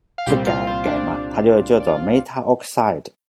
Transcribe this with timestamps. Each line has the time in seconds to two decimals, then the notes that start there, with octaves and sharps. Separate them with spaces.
0.18 F5
0.26 C2 A#2 G3 C4 G4 G5
0.46 F4 F5
0.67 C5
0.86 D4 D5
1.80 D5
1.87 F4 F5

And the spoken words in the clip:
去改改嘛，它就叫做 meta oxide